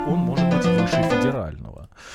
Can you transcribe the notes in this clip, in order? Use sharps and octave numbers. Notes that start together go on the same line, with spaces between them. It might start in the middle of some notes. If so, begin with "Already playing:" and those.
Already playing: D4 F4
F3
F3 C4 E4
B3 D4
F3 B3 D4
D4 F4
E3 C4 E4
E4
B3 D4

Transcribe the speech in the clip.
он может быть выше федерального.